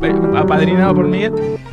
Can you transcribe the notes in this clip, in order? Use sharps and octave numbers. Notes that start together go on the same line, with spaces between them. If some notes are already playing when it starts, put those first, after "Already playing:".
Already playing: E3 F#4
G3
G3
F#3
F#2
F#3
D3
A3
A3
A4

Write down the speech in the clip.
eh, apadrinado por Miguel.